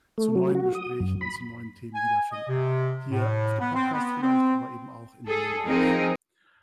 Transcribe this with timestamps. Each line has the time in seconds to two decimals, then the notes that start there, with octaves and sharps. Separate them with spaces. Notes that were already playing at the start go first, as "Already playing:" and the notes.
0.18 A3
0.36 F#3
0.55 F#4
0.75 D#6
1.00 F#2
1.21 B5
1.94 G#5
2.31 D#5
2.48 C3
3.09 A2
3.59 B3
3.74 C4
3.92 B3
4.22 C4
5.27 G#4 A4
5.64 F3 C4 D#4 G#4 A#4